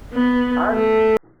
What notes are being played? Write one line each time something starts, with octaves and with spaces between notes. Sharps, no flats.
B3
A3